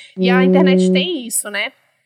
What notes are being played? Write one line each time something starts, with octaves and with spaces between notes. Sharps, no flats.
F#3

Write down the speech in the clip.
E a internet tem isso, né?